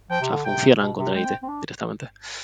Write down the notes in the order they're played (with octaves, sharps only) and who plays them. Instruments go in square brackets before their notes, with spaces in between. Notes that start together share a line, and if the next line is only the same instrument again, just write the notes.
[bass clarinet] F3 [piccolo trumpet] G5
[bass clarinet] C3
D3
[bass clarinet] C3 [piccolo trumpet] G5
[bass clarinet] B2
C3
[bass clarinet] G#3 [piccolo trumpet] G5
[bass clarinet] C4
C4
D4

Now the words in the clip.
O sea, funcionan contra élite directamente.